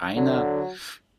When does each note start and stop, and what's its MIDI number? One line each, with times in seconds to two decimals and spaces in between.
0.17 0.60 50
0.17 0.70 54